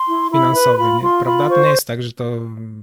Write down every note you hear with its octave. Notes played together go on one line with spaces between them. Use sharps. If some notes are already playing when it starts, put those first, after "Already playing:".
Already playing: C6
E4
E4 B5
B4
C6
F4 B5
F4 C6
F4 B5
C5 C#6
C6